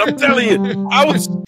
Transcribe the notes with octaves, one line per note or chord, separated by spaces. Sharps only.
D4
C4
A#3
G#3
G3
F3